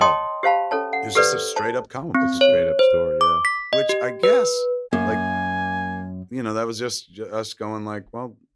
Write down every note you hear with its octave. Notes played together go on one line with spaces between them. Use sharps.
C#5 D#5 G5 A5 C6 D#6
G4 C5 F5 A5 B5
C#4 A4 C#5 A5
F#5
G4 A4 B4 C5 D5
C5 A5
C4
C#5
C5
D6
B6
D#5
G4
B4
F#2 A#3 G#5